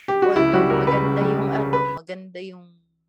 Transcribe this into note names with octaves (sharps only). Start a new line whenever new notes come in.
G4
F#4
C#2 E4
G3 F#4
C#2 A#4
C#3 B4
C#2
G3
C#2
C#3
B4